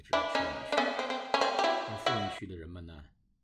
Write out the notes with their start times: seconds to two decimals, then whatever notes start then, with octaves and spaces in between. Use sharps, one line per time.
0.13 D4 E4
0.35 C#4 D#4
0.72 D4
0.77 B3 C#4
0.99 C4
1.10 C4
1.34 C#4
1.41 C4
1.59 G4
1.64 E4 F#4
2.06 E4 F#4